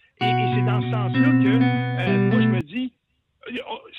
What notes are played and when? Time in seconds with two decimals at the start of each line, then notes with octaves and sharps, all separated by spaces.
0.21 B2 F#4
0.52 B2
0.82 B2
1.14 B2 C4
1.45 B2
1.61 B3
1.76 B2
2.07 B2 G3
2.31 A3
2.39 B2